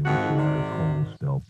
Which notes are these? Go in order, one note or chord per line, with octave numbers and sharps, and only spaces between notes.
F2 G#2 D#3 F4 F#4 F#5
C3 D5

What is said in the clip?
and we see another cold spell